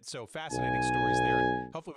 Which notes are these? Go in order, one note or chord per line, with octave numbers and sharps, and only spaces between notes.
B1 G#5